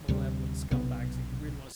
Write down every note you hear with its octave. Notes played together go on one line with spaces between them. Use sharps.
D2 C3 G3
B1 C3 B3